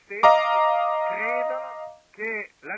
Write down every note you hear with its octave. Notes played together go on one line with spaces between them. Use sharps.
D#5 F5 A#5 D6